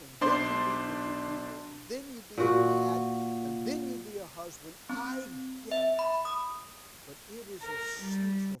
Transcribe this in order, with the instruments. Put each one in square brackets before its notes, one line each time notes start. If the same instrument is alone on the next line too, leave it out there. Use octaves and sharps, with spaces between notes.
[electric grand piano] B1 D4 C5 D5 C6 C7
[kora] A#2 F#4
[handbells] C4
E5
B5
D#6
[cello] A#4
G3